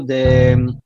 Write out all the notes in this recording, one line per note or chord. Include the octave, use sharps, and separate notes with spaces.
D1